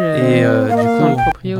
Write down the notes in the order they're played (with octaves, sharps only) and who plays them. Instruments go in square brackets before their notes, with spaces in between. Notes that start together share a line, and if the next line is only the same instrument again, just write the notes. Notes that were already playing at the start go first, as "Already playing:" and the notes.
Already playing: [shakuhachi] D#5
[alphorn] C4
[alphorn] A#3 [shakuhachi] F5
[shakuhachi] D#5
F5
G5